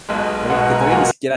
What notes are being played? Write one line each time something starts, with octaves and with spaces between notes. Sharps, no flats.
B1 B2 G#3
B1 B2 G#3 F#5
A#5
G#5
A#2 F#3 A#3 F#5